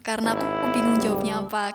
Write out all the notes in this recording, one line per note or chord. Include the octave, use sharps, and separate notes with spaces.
G#1 E4
C#2 G3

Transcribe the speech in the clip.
Karena aku bingung jawabnya apa.